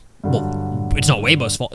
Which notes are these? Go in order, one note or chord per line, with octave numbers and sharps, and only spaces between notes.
G2 D3 F#3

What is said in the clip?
well it's not Weibo's fault.